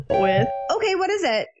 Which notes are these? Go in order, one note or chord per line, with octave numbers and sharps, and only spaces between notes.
C#5 E5 F#5 G5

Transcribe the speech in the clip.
with. Okay, what is it?